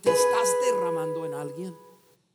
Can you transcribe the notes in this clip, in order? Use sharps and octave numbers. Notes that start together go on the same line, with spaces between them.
G#4 B4